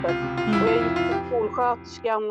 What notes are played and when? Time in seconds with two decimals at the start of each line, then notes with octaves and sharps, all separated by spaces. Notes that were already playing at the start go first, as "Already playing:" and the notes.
Already playing: C#2 C3
0.08 F4
0.23 C3
0.37 F4
0.53 F2 E4
0.67 F4
0.81 F2 E4
0.96 F4
1.11 G4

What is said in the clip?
det. Mm. Och jag gick till skolsköterskan